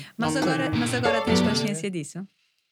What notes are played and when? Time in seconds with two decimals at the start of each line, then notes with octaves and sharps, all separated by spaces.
0.24 D#3
0.42 E3
0.73 C#2 A#2 E4
1.05 A4 C#5 D5 F5
1.27 A2 F#3 B3 G4
1.44 C3 A#3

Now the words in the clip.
Mas não agora, como. mas agora tens consciência disso?